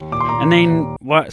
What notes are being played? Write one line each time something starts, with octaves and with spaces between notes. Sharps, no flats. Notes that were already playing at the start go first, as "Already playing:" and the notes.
Already playing: D#2
A#2 D6
C6
A#2 A#5 D6
D#2
D#2